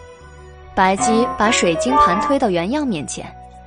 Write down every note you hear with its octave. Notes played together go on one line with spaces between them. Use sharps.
C3 F3 C4 B4 F#5
E4 F#4 C#5
D#5
G4 A4 C5 D5
G#3 D4